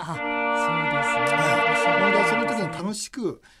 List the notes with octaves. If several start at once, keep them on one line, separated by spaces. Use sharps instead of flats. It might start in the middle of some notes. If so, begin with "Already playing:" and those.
A#3 D4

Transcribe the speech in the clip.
あそうですね、はい、おっしゃる、ね、問題はその時に楽しく